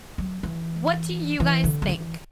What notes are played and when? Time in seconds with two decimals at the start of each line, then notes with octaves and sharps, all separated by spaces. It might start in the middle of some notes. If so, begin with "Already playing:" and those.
0.18 F#3
0.43 E3
1.40 E3
1.64 D3
1.82 F#3
1.89 E3